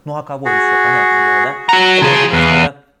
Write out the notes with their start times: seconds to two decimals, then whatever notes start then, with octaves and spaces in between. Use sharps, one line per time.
0.45 F#4 G#4
1.69 F#4 F#5 A#5
2.02 C#3 G#4 G#5 A5 C6
2.33 E2 B4 F5